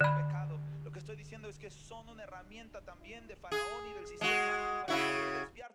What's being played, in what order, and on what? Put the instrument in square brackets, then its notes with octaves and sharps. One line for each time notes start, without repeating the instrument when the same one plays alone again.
[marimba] D3 B5
[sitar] G#4
G#3 F#4
C#3 E4 F#4